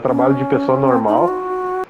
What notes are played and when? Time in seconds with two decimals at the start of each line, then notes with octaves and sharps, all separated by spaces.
0.08 C#4
0.88 C4
1.08 D#4
1.18 F4
1.28 F#4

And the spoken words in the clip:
trabalho de pessoa normal,